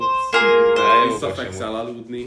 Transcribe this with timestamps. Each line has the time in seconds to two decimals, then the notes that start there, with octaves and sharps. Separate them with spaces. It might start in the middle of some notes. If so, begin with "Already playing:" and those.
Already playing: C5
0.33 A#3 F4 G#4 A#4
0.76 C5